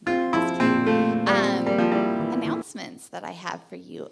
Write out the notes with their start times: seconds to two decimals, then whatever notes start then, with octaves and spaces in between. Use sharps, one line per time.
0.07 C4 F4
0.33 F3 E4
0.60 A#2 C4
0.86 A3 F4
1.14 C4
1.27 G3
1.40 C4
1.66 G3 A#3
1.78 F3
1.92 G3 E4
2.20 E3
2.46 E3